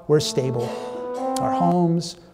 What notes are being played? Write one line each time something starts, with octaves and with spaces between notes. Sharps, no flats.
A3
B3
C4